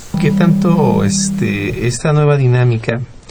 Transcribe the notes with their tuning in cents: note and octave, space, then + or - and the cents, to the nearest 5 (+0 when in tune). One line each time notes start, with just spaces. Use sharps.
E3 -45 G3 +0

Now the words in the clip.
¿qué tanto este, esta nueva dinámica?